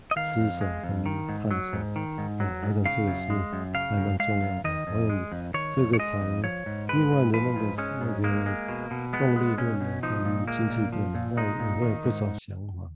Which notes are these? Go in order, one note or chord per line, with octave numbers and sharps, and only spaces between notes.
D#5
D#3 F5
F2
G#3
F2
D#3
G#2
F#3
G#2
D#3
G#2
F#3
G#2
C#3 F5
F#2
G#3
F#2
C#3 F5
F#2
G#3 F5
F#2
D#3 D#5
F2
G#3
F2
D#3 C#5
F2
C#5
G#3 D#5
F2
F3 C#5
G#2
G#3 B4
G#2
F3 B4
G#2
G#3 C#4
G#2
G#3 A#3
G#3
B2
B2
G#3 B3
G#3
B2 C#4
B2
F3 D#4
A#2
G#3 A#3
A#2
F3
A#2
G#3 D#4
A#2
D#3
G#2